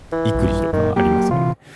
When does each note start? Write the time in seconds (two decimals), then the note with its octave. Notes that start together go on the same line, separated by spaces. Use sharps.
0.12 E3
0.35 A#1 G2
0.73 F#2 A#2 D#3
0.96 F#3 A#3 G4
1.31 C3 E3 F4